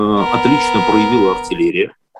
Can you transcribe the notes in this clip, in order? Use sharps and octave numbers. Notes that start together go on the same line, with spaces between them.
B3 A#4